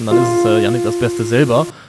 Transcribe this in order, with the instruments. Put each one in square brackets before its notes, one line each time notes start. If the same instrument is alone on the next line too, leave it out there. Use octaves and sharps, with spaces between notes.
[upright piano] F4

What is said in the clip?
Und dann ist es äh, Yannick das Beste selber,